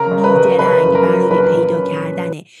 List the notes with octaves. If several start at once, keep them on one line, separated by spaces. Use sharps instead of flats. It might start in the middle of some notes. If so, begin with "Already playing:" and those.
Already playing: C#3 A#4 A#5
C#3
B4 B5
C#3
C#3 B4 B5
F#2
A#4 A#5
F#3
A#1 B4 B5
A#2
C#4
C#4